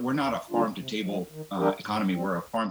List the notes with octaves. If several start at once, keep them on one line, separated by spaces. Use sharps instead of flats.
D#2
D3 G3 D4 F4
C3
F3 G#3
D#3
G3 D4 G4 A#4
G#2
G3 C4